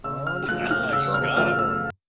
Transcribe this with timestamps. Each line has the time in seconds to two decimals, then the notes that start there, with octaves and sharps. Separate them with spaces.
0.04 C#3 E6
0.27 F6
0.49 F3 A3 F#6
0.71 F6
0.93 C#3 E6
1.14 F6
1.36 F3 A3 F6
1.59 E6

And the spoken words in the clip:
oh, nice. you You got got him.